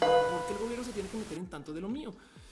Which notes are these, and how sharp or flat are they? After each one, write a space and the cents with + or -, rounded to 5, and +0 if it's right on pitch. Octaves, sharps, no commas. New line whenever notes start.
B4 +0 F5 +25